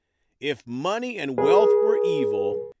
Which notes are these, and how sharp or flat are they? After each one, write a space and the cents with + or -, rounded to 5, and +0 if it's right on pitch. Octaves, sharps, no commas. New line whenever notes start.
G#4 +0 B4 -45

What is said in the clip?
If money and wealth were evil,